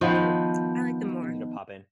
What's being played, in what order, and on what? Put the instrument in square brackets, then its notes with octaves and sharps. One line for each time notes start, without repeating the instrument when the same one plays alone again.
[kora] D#3 F3 B3